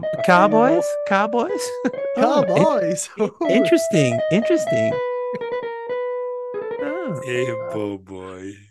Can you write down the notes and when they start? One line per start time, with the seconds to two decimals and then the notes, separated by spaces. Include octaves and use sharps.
0.03 D#5
0.19 E5
0.28 D5
0.35 D#5
0.51 D5
1.49 B4
1.93 C5
1.98 C#5
2.37 C#5
2.48 D5
3.45 E5
3.94 D#5
4.11 E5
4.18 D#5
4.42 D#5
4.67 E5
4.92 B4
5.41 A#4
5.52 B4
5.63 A#4
5.89 B4
6.54 G#4
6.62 A4
6.71 A#4
6.79 B4
6.87 C5
7.36 C5